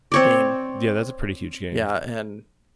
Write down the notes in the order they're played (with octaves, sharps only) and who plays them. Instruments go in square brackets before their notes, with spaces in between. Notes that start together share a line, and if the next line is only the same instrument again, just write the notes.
[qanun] C4 C#5 D5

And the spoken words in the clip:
game. Yeah, that's a pretty huge game. Yeah, and